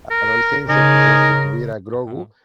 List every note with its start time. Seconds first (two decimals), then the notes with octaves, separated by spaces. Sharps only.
0.11 A#4
0.69 C#3 D#4 A#4 G#5